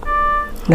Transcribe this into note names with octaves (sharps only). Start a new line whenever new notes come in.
D5